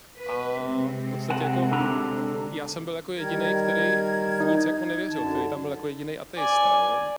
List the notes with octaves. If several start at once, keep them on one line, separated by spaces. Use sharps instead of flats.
B4
C3 G#3 C4
A#4 F#5
D3 D4 A#5
D#3 G3 A#4 G#6
D#4
F#2 D3 A5
D5 G#5